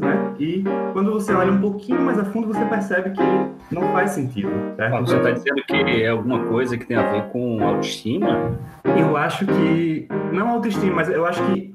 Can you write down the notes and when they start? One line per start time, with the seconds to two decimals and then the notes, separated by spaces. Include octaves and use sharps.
0.02 C#3 G3 A#3 C#4
0.66 G3 A#3 C#4
1.28 F2 C3 F3 C4
1.91 F3 A#3 D#4 A#4
2.54 C#3 G#3 D#4 G#4
3.17 D#3 G3 C4 F4 G#4
3.81 D#3 G3 C#4 G#4
4.44 G3 A#3 D#4
5.06 F3 C4 D#4 A#4 C#5
5.69 F2 D#3 G#3 C#4 F4
6.33 C#3 F3 A#3
6.96 G3 C#4 G4 C5 D#5
7.58 D#3 G#3 C4 F4 A#4
8.21 D#3 A#3 C#4 F4
8.85 C3 D#3 G3 C#4 F4
9.48 G2 D#3 G3 C4
10.10 G#2 D#3 G3
10.74 F2 D#3 G#3
11.37 A#2 F3 C4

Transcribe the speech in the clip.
né? E quando você olha um pouquinho mais a fundo, você percebe que não faz sentido. Certo? Ah, você está então, dizendo que é alguma coisa que tem a ver com autoestima? Eu acho que não autoestima, mas eu acho que